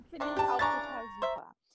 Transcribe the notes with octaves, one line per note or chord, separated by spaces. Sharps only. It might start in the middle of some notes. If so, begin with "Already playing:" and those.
C3 D#3 D4
G4 A5
C#3 E3 D4 A#5 C#6 A6
C5 E5